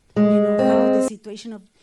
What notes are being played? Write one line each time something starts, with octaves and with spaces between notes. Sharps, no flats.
G#3
C4